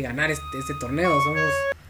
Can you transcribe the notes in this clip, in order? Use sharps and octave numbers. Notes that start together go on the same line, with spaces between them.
D#6
C#6
C#5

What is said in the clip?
ganar este, este torneo. Somos,